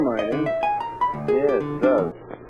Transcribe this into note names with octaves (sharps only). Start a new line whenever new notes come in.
D#5
D3
E5
G#5
A#5
B5
D2
G#4
G4
D3
D4
E2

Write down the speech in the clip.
mite, eh? Yes, it does.